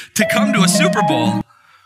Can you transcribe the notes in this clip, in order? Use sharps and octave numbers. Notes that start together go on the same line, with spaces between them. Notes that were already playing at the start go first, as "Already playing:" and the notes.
E5
G#3
F3
D#5
G#5
D#4
G3